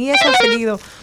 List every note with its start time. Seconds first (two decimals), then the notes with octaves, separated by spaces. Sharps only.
0.15 G5
0.21 E5
0.27 C5
0.34 F#5
0.40 A#4